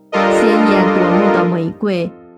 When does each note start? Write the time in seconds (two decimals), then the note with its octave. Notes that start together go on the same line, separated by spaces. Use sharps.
0.12 G3 D4 F4 A4 A#4 D#5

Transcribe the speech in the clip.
鲜艳夺目的玫瑰，